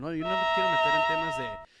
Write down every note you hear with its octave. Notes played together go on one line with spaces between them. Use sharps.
E5 A#5